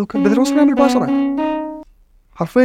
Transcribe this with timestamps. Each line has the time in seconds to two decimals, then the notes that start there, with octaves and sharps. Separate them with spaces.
0.15 C#4
0.45 C#4
0.77 B3
1.08 C#4
1.38 D#4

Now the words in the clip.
وكذا. بس وصلنا بالبصره حرفيا